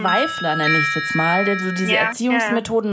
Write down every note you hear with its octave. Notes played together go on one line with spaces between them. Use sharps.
E6 G#6
G#6 A#6 D7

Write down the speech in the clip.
Zweifler, nenne ich es jetzt mal, der so diese ja, Erziehungsmethoden ja.